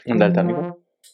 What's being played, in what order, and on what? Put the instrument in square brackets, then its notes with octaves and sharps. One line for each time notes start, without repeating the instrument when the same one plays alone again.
[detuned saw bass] F3